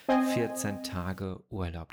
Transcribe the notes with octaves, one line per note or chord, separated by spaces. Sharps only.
C4 D#5 G#5